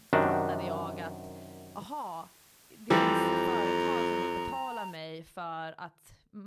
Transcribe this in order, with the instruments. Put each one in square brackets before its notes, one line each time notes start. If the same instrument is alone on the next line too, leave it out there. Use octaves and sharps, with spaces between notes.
[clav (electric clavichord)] F#2 C3 D#3 D4 F#4 G4
[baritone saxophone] F2 [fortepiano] E3 F3 G3 [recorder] A#5